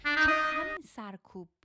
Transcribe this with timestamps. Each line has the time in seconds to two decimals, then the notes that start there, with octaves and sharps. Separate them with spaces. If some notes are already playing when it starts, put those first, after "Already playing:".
0.05 D4
0.17 D#4
0.28 D#5